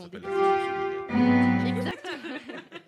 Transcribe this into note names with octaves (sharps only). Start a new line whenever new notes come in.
F4 G4
G#2 F#3 B3 C4